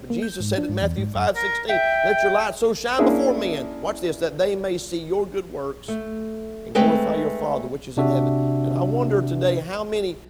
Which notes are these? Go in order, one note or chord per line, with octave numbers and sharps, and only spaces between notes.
A#3
G6
G#2
D4
G#2
E2
G#2
F#2
A#4
E5 G5
A#3 C#4 D4 E4 G#4 D5
A3
G#3 A3 C4 B4 G5
C3 D4 F#4 E5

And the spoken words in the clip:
But Jesus said in Matthew 5 16, Let your light so shine before men, watch this, that they may see your good works and glorify your Father which is in heaven. And I wonder today how many